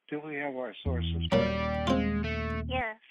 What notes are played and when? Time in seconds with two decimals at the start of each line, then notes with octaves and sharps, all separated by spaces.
0.86 E2
1.32 D#1 A#2 F#3 G3 G4 D5
1.87 G#3 C4 F4
2.24 A3